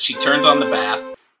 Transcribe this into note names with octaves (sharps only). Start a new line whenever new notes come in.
C4 A4 C5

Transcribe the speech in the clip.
She turns on the bath,